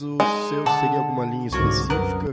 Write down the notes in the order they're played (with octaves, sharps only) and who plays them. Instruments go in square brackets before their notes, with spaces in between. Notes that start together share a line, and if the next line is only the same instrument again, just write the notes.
[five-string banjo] G#3 [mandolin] D#4
[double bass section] D3 [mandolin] F#5 A5 E6
[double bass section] C2 G#2 D3 [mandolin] A#3 F#4 C#5
[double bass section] F#2 [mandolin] B3 A#4 F#6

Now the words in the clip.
O seu segue alguma linha específica?